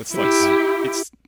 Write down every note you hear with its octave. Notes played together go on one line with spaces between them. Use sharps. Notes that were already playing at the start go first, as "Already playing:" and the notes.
E4 G4